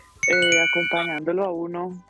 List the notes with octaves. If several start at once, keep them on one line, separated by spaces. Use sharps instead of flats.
C#7
F#6
F#7
D7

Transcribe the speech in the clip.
eh, acompañándolo a uno,